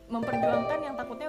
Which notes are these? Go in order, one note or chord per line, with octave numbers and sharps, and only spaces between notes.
D5
G5
D#5
D5